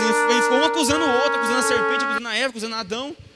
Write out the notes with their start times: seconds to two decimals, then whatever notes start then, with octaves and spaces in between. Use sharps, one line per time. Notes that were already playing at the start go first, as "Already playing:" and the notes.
Already playing: D4 A#4
0.90 C#4 A#4
1.61 A4